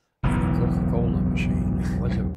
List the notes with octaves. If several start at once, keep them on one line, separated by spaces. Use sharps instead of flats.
F#1 B1 E2 E3